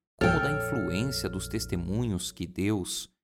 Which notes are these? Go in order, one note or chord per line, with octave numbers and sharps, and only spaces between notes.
A#1 F2 A4 C#5 G5 F6